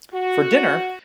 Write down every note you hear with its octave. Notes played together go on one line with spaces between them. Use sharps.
F#4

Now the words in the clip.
For dinner,